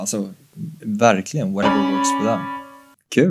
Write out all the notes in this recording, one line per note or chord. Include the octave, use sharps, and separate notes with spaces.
C#4 D5 B5